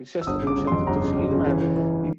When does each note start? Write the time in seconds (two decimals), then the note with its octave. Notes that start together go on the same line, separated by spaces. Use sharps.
0.21 E6
0.27 G1 D#6
0.42 C#3 D6
0.57 G1
0.67 C6
0.72 F2
0.87 G1 A#5
1.02 C#3
1.17 G1
1.31 C#3
1.47 E3
1.61 E3
1.76 E3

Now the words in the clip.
je 60% ertussenin, maar die,